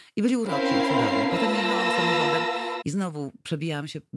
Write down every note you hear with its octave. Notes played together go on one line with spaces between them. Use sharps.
C4 C#4 E4 A#4 F5 C7
A#3 F4 B4 A5 E6 A#6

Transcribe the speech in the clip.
I byli uroczy i cudowni. Potem jechałam samochodem i znowu przebijałam się